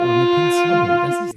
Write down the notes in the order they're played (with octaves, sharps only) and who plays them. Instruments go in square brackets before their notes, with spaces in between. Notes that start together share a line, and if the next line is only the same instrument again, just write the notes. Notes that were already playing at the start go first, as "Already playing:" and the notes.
Already playing: [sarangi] F4